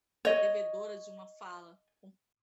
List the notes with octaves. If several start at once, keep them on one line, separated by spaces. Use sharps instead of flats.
C#5 D#5